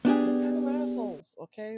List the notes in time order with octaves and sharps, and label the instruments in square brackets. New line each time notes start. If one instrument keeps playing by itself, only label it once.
[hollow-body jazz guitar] B3 D4 G4 G#4